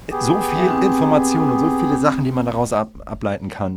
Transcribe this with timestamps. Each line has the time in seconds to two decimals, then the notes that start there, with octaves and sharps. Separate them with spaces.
0.11 B3 G4 G#4
0.70 C4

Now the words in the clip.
so viel ja. Information und so viele Sachen, die man daraus ab, ableiten kann.